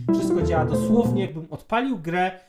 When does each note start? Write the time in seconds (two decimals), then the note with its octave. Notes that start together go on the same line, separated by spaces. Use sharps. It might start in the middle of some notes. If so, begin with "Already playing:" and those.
Already playing: B2
0.09 G3 E4
0.19 E4
0.25 G3
0.30 F4
0.41 E2 A4
0.57 B2 B4
0.73 A3 C5
0.90 A3
1.05 B2